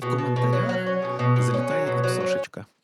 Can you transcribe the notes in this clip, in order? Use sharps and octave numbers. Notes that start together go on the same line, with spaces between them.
B2
B2
B2
F#3
F#3
C#4
B2
B2
B2
C#4
F#3
B2
F#3
C#4